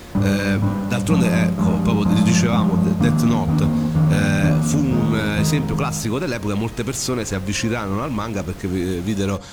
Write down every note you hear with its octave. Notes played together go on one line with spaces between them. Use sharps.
G#2 G3 D4
G#2 G3 D4
G2 F3 G#3
G2 F3 G#3
G2 F3 G#3
G2 F3 G#3
F2 D#3 A#3 D4
F2 D#3 A#3 D4
F2 D#3 A#3 D4
F2 D#3 A#3 D4
F2 D#3 G#3
F2 D#3 G#3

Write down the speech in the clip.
eh, d'altronde, ecco, proprio dicevamo, Death Note eh, fu un esempio classico dell'epoca, molte persone si avvicinarono al manga perché vi- videro